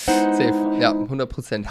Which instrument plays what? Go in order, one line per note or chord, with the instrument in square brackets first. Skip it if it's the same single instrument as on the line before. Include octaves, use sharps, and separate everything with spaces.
[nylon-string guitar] G#3 B3 D#4 E4 C5 F#5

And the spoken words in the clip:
Safe. Ja, 100 Prozent.